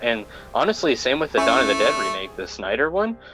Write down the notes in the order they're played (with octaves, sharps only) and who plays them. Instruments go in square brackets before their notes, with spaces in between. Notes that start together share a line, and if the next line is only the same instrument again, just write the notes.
[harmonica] A3 [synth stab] C#4 E4